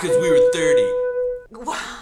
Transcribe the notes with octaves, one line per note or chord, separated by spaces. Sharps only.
B4